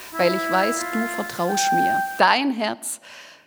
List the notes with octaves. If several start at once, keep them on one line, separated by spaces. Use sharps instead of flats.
E4
F4
G5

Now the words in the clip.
weil ich weiß, du vertraust mir. Dein Herz